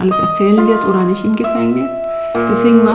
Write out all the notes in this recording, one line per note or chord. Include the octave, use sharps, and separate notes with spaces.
D#5
F4
E5
A#2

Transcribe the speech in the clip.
alles erzählen wird oder nicht im Gefängnis. Deswegen war